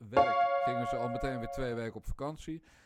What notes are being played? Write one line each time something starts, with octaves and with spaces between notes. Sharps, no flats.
C#5 F5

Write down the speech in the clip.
werk... gingen ze al meteen weer twee weken op vakantie.